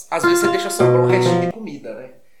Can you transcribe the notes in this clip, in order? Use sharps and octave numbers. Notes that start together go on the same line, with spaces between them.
F4
F4
B2
F#3
F3